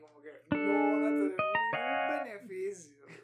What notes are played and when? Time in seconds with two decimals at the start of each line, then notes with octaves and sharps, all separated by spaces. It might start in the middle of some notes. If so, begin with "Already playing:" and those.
0.52 D4 A4
1.39 D#5
1.55 A#5
1.73 C#5 D#5 F5 F#5 G#5